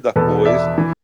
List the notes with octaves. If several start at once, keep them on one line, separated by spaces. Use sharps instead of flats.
E2 B2 A4 B4
D5 E5
E3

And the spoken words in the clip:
da coisa